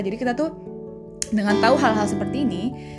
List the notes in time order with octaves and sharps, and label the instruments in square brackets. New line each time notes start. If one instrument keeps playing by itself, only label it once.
[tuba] G2 [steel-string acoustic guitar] E4 F4 G4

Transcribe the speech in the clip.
Jadi kita tuh dengan tahu hal-hal seperti ini,